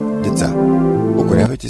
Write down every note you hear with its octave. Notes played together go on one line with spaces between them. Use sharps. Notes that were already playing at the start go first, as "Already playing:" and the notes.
Already playing: D3 A3 D4 C5
E3 G3 C4 G4
F4
G4
A2 E3 A3 A4
B4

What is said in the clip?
Деца, покорявайте